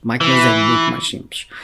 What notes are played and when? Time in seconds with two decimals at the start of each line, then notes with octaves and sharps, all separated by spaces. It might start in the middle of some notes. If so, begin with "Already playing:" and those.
0.21 E3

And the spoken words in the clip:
Máquinas é muito mais simples.